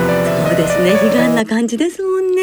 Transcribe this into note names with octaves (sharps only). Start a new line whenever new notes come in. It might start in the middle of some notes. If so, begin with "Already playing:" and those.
Already playing: E2 C3 F3 B4
D5
E5
D#5
D5
D5
C#5
E3 D#5